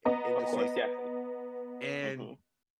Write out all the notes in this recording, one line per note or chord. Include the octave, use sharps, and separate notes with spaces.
B3 D#5 A#5